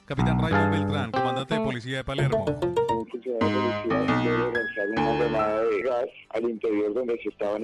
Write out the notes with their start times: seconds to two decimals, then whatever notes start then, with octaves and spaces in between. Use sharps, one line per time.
0.19 B1
0.51 G2 G#4 F5 A5
1.14 C4 G4
1.52 A3
2.19 C#2
2.32 A3
2.47 D3
2.62 F3
2.77 A#4
2.89 A#5
3.41 G#2
3.90 G#1
4.08 B1
4.55 G#6
4.97 D2
5.39 E6